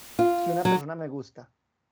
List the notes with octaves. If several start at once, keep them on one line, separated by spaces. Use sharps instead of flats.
F4
F#3